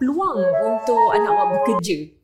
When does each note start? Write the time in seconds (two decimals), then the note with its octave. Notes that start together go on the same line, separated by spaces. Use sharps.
0.34 C#5
0.52 E5
0.64 A5
0.95 A#5
1.11 G#4
1.28 G#5
1.49 C#5
1.62 C6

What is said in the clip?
peluang untuk anak awak bekerja?